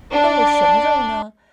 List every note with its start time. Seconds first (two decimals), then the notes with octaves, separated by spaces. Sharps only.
0.11 D4